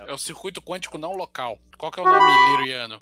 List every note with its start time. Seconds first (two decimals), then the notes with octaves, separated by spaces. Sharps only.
2.05 F#4
2.12 G4
2.20 B5